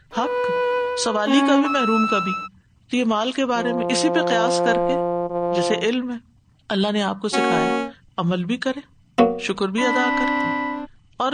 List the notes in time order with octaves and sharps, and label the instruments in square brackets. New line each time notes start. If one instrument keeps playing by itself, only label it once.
[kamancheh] B4
C#4
E6
[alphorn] F3
F3
[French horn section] A#3 [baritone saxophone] C#4 [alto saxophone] F#4
[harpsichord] F#3 A#3 B3
[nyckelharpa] C4 D4 [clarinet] B5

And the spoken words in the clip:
حق سوالی کا بھی، محروم کا بھی، تو یہ مال کے بارے میں اسی پہ قیاس کر کے، جیسے علم ہے، اللہ نے آپ کو سکھایا، عمل بھی کرے، شکر بھی ادا کرے، اور